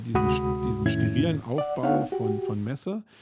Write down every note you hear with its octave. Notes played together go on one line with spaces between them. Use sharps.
D2 C3 G#3 F#4 B5 D#6
F2 A2 D#3 C#4 E4 G#6
D5 F#5
B3 D4 D#4 C#5 F5 F#5
F#4 G4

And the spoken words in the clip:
diesen, diesen sterilen Aufbau von, von Messe,